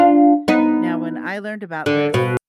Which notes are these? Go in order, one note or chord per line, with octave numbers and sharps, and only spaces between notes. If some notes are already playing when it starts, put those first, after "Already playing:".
Already playing: D4 F4
B3 D#4
D3
B2